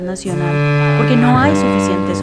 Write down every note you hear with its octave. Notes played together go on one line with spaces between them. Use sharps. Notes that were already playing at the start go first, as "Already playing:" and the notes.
D3
G2